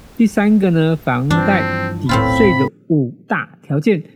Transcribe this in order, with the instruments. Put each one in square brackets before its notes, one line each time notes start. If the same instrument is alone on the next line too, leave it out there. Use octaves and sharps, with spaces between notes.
[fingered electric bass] G2 E3 F3 [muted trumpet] C4 [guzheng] D4
[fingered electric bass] D#1 B1 A3 [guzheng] A2 C4 F4 [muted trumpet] B5